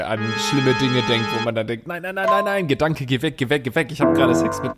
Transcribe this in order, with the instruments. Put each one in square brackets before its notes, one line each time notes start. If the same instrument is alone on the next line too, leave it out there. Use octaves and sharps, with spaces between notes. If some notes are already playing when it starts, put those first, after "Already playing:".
[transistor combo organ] G#3 [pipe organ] A4 G#5
[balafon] E5 C6
[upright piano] G1 [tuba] E2 [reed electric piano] E4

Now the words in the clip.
an schlimme Dinge denkt, wo man dann denkt, nein, nein, nein, nein, nein, Gedanke, geh weg, geh weg, geh weg. Ich habe gerade Sex mit